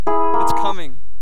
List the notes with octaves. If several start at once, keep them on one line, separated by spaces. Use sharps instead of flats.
E4 G#4
A#3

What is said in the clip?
It's coming.